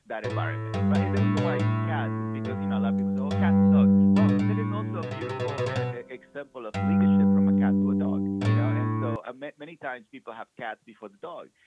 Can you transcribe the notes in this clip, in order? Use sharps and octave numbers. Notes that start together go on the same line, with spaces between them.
B2
A2
G2
G2
A2
B2
A2
G2
G2
A2
B2
A2
B2
C3
B2
C3
B2
C3
B2
C3
B2
G2
B2
A2